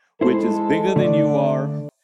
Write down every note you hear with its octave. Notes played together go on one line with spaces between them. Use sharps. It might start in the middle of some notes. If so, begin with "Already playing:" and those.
G#3 E4 A4 C5
D3 A3 D4 D5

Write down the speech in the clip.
which is bigger than you are,